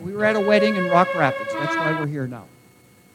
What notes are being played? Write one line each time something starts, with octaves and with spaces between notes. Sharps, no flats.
C#5
E4